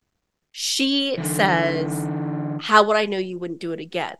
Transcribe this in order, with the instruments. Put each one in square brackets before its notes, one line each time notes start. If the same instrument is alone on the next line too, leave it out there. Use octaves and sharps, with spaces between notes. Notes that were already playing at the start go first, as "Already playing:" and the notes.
[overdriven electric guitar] D3 E3